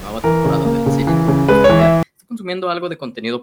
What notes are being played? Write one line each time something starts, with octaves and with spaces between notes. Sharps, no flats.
E3 A#4
C#3
A#3
C#3
E3
C#3
G#3 B4
C#5
E3
E5